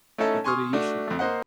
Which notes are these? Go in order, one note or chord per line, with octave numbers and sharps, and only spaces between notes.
A3 C#4 D#4 E4 A4
G#5 C6 C#6 D#6 F6
A3 D4 F#4
F2 A3
A#3 C5 D#5 F#5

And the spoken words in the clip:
которые ищет